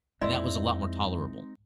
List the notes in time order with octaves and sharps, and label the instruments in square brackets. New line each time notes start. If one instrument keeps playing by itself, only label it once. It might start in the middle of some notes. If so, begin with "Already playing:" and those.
[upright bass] F2 [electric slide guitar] G#3 C4 D#4 [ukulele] E4 [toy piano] D5 D#5 C6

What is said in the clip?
and that was a lot more tolerable.